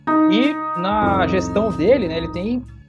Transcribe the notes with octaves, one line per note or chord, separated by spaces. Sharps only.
D#4
C2 F2 A2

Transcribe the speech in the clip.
E na gestão dele, né, ele tem